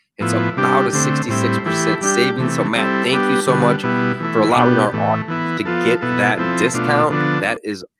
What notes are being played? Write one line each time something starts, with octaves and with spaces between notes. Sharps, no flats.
A2 F3 B3 E4
C3 G3 D4 G4
D3 A3 C4
A2 G3 C4 E4
E3 A3 E4 G4
G3 D4 G4
C3 E3 A3
G3 C4 E4 A4
G3 B3 D4 G4
D3 G3 B3
B2 G3 B3 E4
E3 A3 E4
B2 B3 D4 G4
A2 E3 A3
E3 B3 E4
F3 B3 F4 A4
B2 B3 E4 A4
F3 C4 E4 A4
B2 A3 D4 F4
D3 F3 B3 D4 A4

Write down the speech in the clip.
It's about a 66% savings. So, Matt, thank you so much for allowing our audience to get that discount. That is